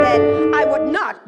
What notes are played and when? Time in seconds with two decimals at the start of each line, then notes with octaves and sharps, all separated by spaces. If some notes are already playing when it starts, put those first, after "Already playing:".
Already playing: D4
0.14 A4
0.37 D#4
0.61 D#5